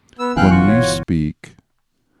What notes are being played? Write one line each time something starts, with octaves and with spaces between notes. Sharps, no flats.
B3 E6
G1 B2 E3 C#4 F5 G5 F#6
F4 F#4 C#6
C#5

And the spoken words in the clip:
when we speak